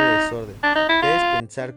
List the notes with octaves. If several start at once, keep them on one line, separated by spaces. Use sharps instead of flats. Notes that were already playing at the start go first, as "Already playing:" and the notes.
Already playing: D#4
D4
D#4
E4
F4